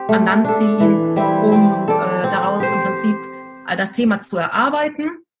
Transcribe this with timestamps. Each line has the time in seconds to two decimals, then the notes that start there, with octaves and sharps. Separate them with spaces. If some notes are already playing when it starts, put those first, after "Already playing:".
Already playing: C4 G4
0.09 A3
0.44 D4 A4
0.80 E3
1.16 G3 C4 E4
1.52 C4
1.88 A4 D5
2.24 C4
2.60 G4 C5